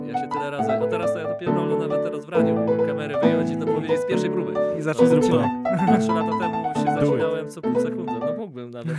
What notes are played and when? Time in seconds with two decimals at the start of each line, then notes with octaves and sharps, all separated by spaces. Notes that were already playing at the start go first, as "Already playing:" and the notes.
Already playing: D3 B3
0.14 F#5
0.31 B5
0.36 A5
0.58 A2 F#5
0.62 A3
0.69 E5
0.81 B4
0.91 A4
1.03 D5
1.24 D5
1.46 D3 F#3 A3 A4
1.71 A4
1.90 D5
2.34 A2 E3 A3 B4
2.46 B4
2.56 D5
2.67 B4
2.79 B4
3.14 D5
3.22 A2 E3 B3 B4
3.67 A4
3.89 B4
4.11 D3 F#3 A3
4.55 D5
4.99 B2 B3 B4
5.10 B4
5.21 A4
5.32 B4
5.43 A5
5.65 E5
5.79 A5
5.87 A2 A3 F#5
6.09 B5
6.21 A5
6.32 B5
6.42 A5
6.53 A5
6.64 F#5
6.75 D3 A3 A5
6.86 F#5
6.97 D5
7.08 B4
7.19 B4
7.63 B2 A3 A4
7.75 B4
8.08 A5
8.21 D5